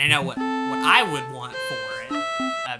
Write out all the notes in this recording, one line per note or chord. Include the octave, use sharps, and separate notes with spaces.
B2
F3
C4 A4
C5
D4 E5
C4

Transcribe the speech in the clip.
I know what what I would want for it uh,